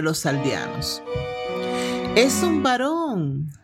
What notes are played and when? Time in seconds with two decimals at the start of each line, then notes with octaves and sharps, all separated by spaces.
0.23 A#3 D4 D#5
1.06 B4 D#5 F#5 D6
1.46 F#3 B3
2.26 F#2 G#3 F#4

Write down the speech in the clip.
los aldeanos. Es un varón,